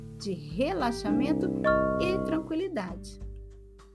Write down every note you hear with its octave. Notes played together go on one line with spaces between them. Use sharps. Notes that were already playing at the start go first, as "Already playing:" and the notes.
C2 D4
D#5 C#6 F6